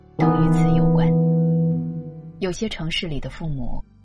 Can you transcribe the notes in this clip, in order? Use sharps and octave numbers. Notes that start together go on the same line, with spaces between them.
D#3 E3 B3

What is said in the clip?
都与此有关。有些城市里的父母